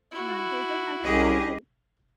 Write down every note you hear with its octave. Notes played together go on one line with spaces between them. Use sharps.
E4 F#4
C2 C#4 G4 G#4 D#5